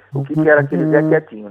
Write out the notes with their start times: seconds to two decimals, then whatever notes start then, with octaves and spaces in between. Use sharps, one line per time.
0.12 C#3
0.34 D#3
0.57 C#3
0.72 F3
0.80 D#3